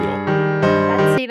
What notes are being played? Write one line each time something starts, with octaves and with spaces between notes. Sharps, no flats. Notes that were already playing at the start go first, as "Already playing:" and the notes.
Already playing: G2 G#4
D#3 G3
G2 C5 D#5
D#3 G3